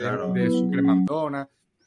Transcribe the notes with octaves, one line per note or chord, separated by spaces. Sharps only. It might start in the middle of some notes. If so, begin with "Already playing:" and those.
G#4 D#5
F#3
B3 E4 B4
F#3
C#4 G#4
F#3